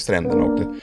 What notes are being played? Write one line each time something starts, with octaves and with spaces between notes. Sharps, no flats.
B3
A#3 D4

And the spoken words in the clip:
stränderna och